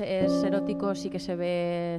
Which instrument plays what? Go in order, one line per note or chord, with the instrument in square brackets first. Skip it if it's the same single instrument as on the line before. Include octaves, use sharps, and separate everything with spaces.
[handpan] F3 C#4 D5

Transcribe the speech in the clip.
es erótico, sí que se ve,